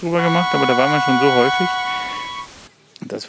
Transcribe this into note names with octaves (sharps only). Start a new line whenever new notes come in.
F#5 B5 C#6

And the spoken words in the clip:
drüber gemacht, aber da waren wir schon so häufig. Das